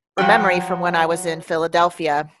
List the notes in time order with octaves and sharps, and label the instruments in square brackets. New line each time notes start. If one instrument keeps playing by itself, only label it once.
[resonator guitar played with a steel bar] F3 F#3 F#4 G5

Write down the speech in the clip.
memory from when I was in Philadelphia.